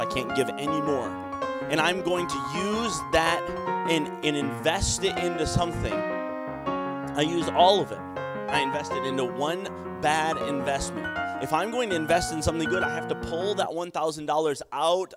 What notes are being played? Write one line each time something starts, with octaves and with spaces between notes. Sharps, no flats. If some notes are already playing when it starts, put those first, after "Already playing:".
Already playing: F3 C#5 C#6
G#3
C#4 F5 F6
G#3
C#4 C#5 C#6
F#2
C#4
C#4
C#6
C4 C5 C6
C#3
G#3
C4
C#3 C6
C#3 C#6
C6
G#3 C#6
D#2 C6
C#6
C#3
C6
C#3 C#6
F4 C5 C6
F#3
C6
F#3 A#4 A#5
F#3
F4
F4
A#2
A#2
A#2
F3
F#5
C4 F4 F5
C4
A#2
F3
F#3 D#4 D#5
C4
C4
C#2
F#3 C#4 C#5
C#3
C#2
C#3
F#2
G#3
C#3
F#2
C#3 C5
G#3
G#5
C#3 A#4 A#5
F#2
F#3 C5 C6
F#3
F#3
F#3
F2
F#3
C3
F#3
D#6
A#3 C#5 C#6
F#2
F3
D#4
F#6
F#2 F5 F6
D#4
D#4
D#4
A#2 F#6
A#2 F#5 F#6
A#3
A#3
A#2 F#6
F6
A#3 F#5 F#6
F3
A#2
F#3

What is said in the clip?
I can't give any more. And I'm going to use that and, and invest it into something. I use all of it. I invest it into one bad investment. If I'm going to invest in something good, I have to pull that $1,000 out